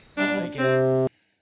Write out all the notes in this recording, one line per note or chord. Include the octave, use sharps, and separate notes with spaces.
G3 D4
G3
F3
C3 C4